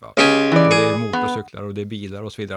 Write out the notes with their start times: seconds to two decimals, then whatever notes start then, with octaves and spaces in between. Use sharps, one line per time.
0.17 C#2 G4 G#5
0.52 E3 D5
0.71 G#4
1.13 B3